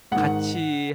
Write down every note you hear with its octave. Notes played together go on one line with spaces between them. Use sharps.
G#2 D#3 F#5